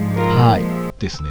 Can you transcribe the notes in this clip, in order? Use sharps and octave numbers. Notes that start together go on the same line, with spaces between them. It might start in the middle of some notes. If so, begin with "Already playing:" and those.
Already playing: G#2 F3 G#3
F4 A#4
A#2 F3 G#3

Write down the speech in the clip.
はい、ですね。